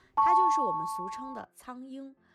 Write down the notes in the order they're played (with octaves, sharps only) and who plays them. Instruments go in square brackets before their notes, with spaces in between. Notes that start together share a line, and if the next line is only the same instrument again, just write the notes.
[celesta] A5 C#6